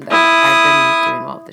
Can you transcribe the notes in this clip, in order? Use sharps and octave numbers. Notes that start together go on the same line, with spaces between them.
E4 D#6